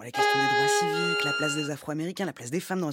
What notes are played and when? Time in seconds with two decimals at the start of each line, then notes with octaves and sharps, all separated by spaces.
0.15 G#4
0.94 F6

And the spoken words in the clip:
La question des droits civiques, la place des Afro-Américains, la place des femmes dans la